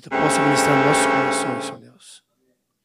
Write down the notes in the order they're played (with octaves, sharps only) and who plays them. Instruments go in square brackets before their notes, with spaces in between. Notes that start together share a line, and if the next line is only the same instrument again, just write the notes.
[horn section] G2 C#3 A3 C4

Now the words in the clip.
tu possa ministrar nossos corações, Senhor Deus.